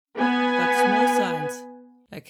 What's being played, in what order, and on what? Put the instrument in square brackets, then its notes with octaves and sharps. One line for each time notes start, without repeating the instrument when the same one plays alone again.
[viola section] B3 B4 G#5